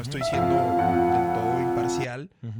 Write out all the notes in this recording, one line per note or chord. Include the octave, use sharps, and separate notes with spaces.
E5
F2 F5
F2
F2 F#5